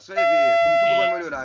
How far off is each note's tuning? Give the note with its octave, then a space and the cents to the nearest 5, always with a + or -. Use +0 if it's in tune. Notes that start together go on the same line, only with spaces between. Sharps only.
E5 +45